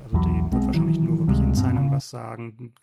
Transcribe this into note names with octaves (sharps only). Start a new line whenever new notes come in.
B1 E2 F#3
B1 B2 G#3 C4
D#3 E3 F#3
C#2 C3 G3 G#3
E1 G2 B2 C4
C#3